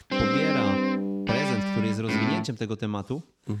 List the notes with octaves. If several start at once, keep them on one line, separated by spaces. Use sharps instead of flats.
G2 C4
G3 D5
C#2 A2